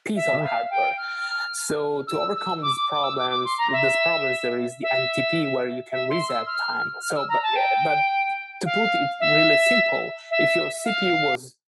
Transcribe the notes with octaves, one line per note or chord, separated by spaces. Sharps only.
E5
F5
G5
F6
E6
E6
D6
D6
D6
E6
D6
D6
C6
A#5
E5
E5
E5
C6
E6
F6
F6
E6
A#5
A5
G5
F5
E5
E5
F5